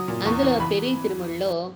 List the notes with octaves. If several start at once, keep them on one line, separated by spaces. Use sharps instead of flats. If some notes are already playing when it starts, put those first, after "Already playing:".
Already playing: F#3 D#6
A#2
E2 C#6
E3
E3 B5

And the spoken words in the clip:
అందులో పెరి తిరుముల్లో